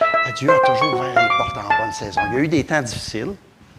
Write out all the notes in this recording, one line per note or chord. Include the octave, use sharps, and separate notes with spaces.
E5
E5
C5
G5
C#6
F#4
F5
D6
A5
G#5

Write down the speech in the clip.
euh, Dieu a toujours ouvert les portes en bonne saison. Il y a eu des temps difficiles.